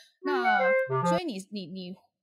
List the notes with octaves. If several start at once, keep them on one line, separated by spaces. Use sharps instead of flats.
F#4
F#5
C5
C3
F3